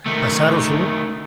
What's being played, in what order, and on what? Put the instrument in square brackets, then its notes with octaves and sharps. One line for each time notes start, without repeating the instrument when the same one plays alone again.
[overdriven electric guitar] D#3 A3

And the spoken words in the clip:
πασάρω σου